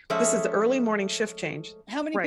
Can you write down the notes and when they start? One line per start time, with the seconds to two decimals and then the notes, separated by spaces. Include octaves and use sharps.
0.10 F3 G#3 A3 C#4 E5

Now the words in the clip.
this is the early morning shift change, How many Right.